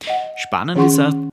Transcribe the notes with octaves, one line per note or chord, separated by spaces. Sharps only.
D#5 F#5
D#3 C#4 G#4 F#5 C6 C#6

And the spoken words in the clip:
Spannend ist auch,